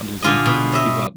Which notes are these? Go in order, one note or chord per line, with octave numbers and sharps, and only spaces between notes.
A#2 D3 F4 G#4 D#5
B2
C#5 D#5 E5